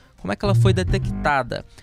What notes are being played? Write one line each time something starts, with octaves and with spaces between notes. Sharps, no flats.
A#2
F#2
B2 F4
G1